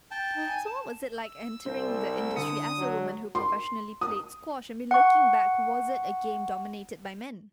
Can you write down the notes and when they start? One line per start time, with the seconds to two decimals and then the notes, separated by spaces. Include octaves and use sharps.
0.11 G5 A5
0.35 D#4
0.48 G#5
0.65 A5
1.17 E6
1.66 C2 C4
2.36 D3 D#6 C#7
2.78 F#3
3.35 C6
4.01 D#6
4.91 F#5 C#6